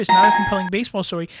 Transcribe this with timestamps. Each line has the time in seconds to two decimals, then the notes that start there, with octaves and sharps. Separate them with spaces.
0.09 A#5
0.23 G#5